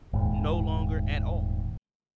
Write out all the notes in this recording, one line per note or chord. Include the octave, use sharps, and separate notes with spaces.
D#1 G#2